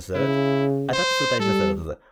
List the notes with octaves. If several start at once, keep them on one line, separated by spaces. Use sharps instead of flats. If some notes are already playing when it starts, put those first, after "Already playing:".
C#3 E4
C5
G3 A4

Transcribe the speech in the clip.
הסרט. אתה תסריטאי של הסרט הזה.